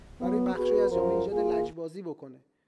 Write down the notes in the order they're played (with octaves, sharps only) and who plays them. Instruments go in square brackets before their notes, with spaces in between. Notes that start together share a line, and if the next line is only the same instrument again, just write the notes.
[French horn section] F#3 B3
B3 F#4 G#4 B4
F#2 F3 F4 A#4 C5
A#3 F4 G#4